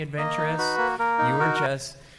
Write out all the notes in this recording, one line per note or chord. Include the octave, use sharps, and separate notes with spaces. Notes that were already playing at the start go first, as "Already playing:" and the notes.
A#3 D#5
D#4
F#4 B4
A#3
A#3 A#4
D#4
F#4 A#4